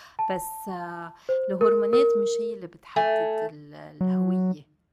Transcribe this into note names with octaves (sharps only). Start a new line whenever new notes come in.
A5
C5
A#4
A#4
A3 G#5
F#3